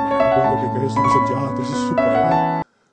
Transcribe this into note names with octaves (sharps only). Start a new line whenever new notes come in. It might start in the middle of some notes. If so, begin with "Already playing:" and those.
Already playing: C#4 A5
C#5
C#4 E5
F#5
A2 A5
A2
C#4 B5
C#6
B5
C#4
B3
B3
C#4 E5
F#5
E3
A5